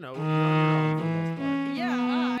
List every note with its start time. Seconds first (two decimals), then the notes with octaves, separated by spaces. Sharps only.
0.18 D#3
0.99 E3
1.40 C#4
1.80 B3